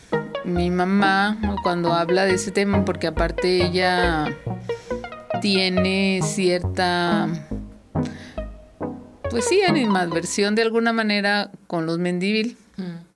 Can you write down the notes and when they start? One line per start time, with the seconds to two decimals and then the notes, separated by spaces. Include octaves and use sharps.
0.12 D#3 G#3 D#4 A#4
0.35 C#5
0.56 D#2 F5
1.00 D#3 A#3 D#4
1.43 D#2 G#5
1.57 A#5
1.65 B5
1.87 D#3 A#3 D#4 A#5
2.09 B4
2.29 G#1 A#4
2.73 F#2 D#3 G#4
3.17 G#1 A#4
3.38 B4
3.60 F#2 C#5
3.63 D#3
3.82 C#5
3.98 A#4
4.03 A#1 B4
4.26 A#4
4.47 A#2 F#3
4.69 A#4
4.90 A#1 B4
5.04 F5
5.12 D#5
5.30 D#5
5.34 A#2 F#3 F5
5.55 F5
5.77 F#2 D#5
6.21 D#3 G#3
6.64 F#2
7.07 D#3 G#3
7.51 G#1
7.95 F#2 D#3 G#3 B3
8.37 G#1 D#5
8.81 F#2 D#3 G#3 B3
9.24 F2 C#5
9.39 B4
9.46 A#4
9.68 D#3 G#3 D#4 C#5
9.84 A#5
9.90 B5
10.11 F2 B5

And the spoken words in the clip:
mi mamá, cuando habla de ese tema, porque aparte ella tiene cierta, pues sí, animadversión de alguna manera con los Mendívil, Mm.